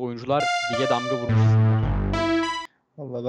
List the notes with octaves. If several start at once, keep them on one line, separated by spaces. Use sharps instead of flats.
F5
D5
A2
G1
E4
B5